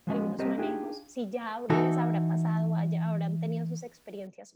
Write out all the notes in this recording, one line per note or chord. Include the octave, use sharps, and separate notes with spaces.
F3 G#3 B3 C#4 F#4 D#5
G3 C4 G4 A#4 C5 D#5
D4 D#4 F4 G4 G#4
E3 D#4 F#4 A4